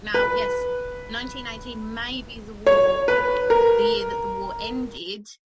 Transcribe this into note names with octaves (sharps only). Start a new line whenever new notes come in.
B4
C#5
B4
A#4